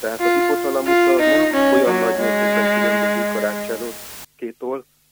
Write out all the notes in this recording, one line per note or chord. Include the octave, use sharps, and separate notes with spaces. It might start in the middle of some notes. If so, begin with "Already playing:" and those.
F4
F4
D#4
C#4
F#3
G#3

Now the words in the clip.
Tehát a hipotalamusza az nem olyan nagy mértékben különbözik a rákcsálókétól,